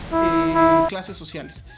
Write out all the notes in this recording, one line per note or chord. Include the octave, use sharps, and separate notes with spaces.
E4
E4